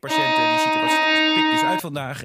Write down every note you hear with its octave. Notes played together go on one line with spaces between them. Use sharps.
D#4
D#4